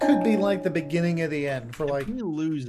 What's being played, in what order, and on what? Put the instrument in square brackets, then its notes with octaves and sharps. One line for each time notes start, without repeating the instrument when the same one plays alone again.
[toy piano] C#4 D4 E4 C#5 D#5 A5